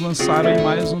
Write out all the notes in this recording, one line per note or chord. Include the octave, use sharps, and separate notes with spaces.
C#3 F3 C4 F#4
D3 A3 E4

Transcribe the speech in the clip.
lançaram aí mais um